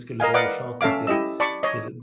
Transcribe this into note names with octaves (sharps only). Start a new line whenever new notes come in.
A#4 D#5 F5 G#5
B4 D5 D#5 F5 F#5 D6
C#4 A4 E5 F5 D6
E4 G4 D#5 E6
D5 A5 B5 C#6
C#5 D#5